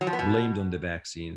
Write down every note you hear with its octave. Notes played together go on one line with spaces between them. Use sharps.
F#3
F3
B3
B2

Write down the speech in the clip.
blamed on the vaccine.